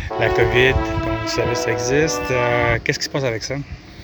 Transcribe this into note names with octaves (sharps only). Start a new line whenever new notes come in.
A2 F#4
E4
B2
D4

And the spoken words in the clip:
La COVID, comme vous le savez, ça existe. Euh, Qu'est-ce qui se passe avec ça?